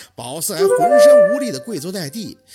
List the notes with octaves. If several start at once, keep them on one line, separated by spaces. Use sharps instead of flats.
G4
B4
F5
D5